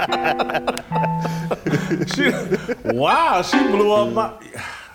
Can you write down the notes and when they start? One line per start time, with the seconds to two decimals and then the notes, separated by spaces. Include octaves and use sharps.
0.08 B3 F4 G5
0.91 E3 A5
1.66 D#3 F#3
3.08 G#5 D#6
3.52 D4 F#4 G4 C5 G#5 A5
3.96 A#2